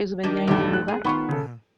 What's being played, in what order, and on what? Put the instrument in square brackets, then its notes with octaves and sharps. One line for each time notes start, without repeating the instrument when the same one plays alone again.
[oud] D#3 G3 D4
[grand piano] B1 E2 G2 [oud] A3 G4
[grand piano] F#6
[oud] G#4
[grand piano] D#3 B5 C#6 [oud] B3 C4 F4
[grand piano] C#3 A4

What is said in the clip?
ellos vendían en un lugar. Ajá.